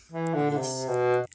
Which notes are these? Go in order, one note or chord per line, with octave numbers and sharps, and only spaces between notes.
E3
D3
D3
C3
B2